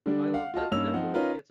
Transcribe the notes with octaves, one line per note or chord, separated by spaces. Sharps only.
D3 G3 D4
F5 F#5
F4 F#4 D#5 A5 F6
G2 A#3 C#4 D#4 E6 F7
F3 C4 D#4 F#5
C#4 D#4 F4 A#4 B4